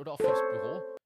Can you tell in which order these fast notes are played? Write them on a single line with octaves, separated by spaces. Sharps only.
A4 C5 C#5